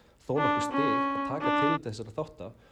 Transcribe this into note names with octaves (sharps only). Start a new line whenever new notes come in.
D4
C#4
D4